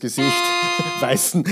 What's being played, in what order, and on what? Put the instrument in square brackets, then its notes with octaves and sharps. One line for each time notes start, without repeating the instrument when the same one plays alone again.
[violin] F4 D#6